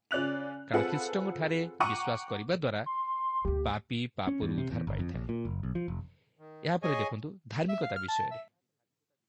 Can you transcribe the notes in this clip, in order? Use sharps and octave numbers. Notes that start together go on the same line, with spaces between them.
C#3 C#4 D5 F#6 F7
C4 F4 G#4 A4 B4 F#5
F#5 G5 A#5 C#6 D6 D#7
C6
D2 A#3 G4
C#4
E2
C3
E2
G1
F2
A#1
A#2
F#1
B1
F3
F1
D#3
G#4 C#5 D#5 G#5
E5
F5
F6
A5
E5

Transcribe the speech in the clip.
କାରଣ ଖ୍ରୀଷ୍ଟଙ୍କଠାରେ ବିଶ୍ୱାସ କରିବା ଦ୍ୱାରା ପାପି ପାପରୁ ଉଦ୍ଧାର ପାଇଥାଏ ଏହାପରେ ଦେଖନ୍ତୁ ଧାର୍ମିକତା ବିଷୟରେ